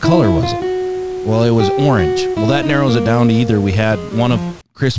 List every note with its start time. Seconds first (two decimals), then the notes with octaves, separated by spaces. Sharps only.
0.04 E4
0.24 E4
0.43 F4
0.62 F#4
1.60 G4
1.99 F#4
2.37 E4
2.62 D#4
2.89 A#3
3.92 G#3
4.12 G3
4.31 F3